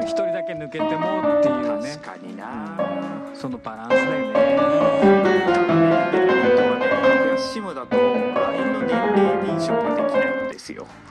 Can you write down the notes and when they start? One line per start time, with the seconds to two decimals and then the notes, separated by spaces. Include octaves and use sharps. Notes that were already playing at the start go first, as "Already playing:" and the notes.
Already playing: E4 E5
0.79 D#4 D#5
1.01 D#4 D#5
1.23 D4 D5
1.45 D4 D5
2.79 C#4 C#5
3.90 C4 C5
4.35 C#4 C#5
4.57 D4 D5
4.81 C#4 C#5
5.02 G3 G4
5.24 F#3 F#4
5.46 F3 F4
5.69 E3 E4
5.91 F3 F4
6.13 F#3 F#4
6.29 C4 C5
6.43 B3 B4
6.58 B3 B4
6.81 C5
6.91 C#4 C#5
7.03 C4 C5
7.91 B3 B4
8.14 B3 B4
8.36 C#4 C#5
8.58 C4 C5
8.81 B3 B4
8.91 A#3 A#4
9.03 G#3 G#4
9.14 G3 G4
9.25 F3 F4
9.47 E3 E4
9.69 A#3 A#4
9.84 D4 D5
9.99 C#4 C#5
10.14 C4 C5